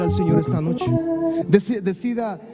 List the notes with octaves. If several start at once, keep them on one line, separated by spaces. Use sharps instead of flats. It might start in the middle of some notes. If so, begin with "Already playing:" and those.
Already playing: G#4
F#2
C#3 E3 G#3
B2
B3
F#4
B2 E4